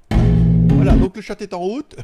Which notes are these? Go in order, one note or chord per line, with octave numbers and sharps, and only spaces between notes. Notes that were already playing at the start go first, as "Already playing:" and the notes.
A#1 E3
C#3
A#3 C4